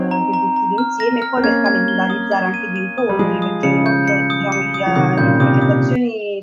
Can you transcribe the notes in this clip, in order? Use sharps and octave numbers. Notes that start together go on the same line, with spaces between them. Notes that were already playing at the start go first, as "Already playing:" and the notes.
Already playing: C4 D#4
A#5
A#5
A#5
F6
A#6
F6
C4
A#3 C#4 G#6
G#6
G7
D#6
G#6
D#7
D#7
D#6
G3
F3 G#3 D#6
D#6
C#3 F3 C#7
G6
C#7
D#6
C#7
D#6
F3
C3 D#3 D#6
A#2 C#3 G6
C3 D#6
C3 D#6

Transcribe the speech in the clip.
gli obiettivi insieme e poi per calendarizzare anche gli incontri perché nostro, diciamo, gli, uh, le progettazioni